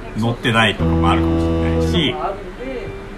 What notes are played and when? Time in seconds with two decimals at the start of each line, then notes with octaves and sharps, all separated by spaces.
0.80 E2 E3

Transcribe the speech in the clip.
乗ってないとかもあるかもしれないし。あるんで